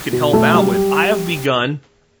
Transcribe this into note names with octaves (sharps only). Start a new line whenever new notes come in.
B2
B2 A3 A4
F#3 G3 G4
G3